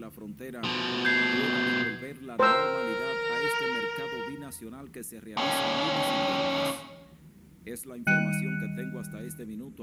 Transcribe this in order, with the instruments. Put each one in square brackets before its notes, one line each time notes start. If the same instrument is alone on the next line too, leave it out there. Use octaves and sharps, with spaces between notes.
[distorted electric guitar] B2 F3
[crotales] G6 G#6 C7
[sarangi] A#4 [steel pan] C5 E6
[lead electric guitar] D#2 C#4
[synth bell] D#3 G3 F#6 C#7 D#7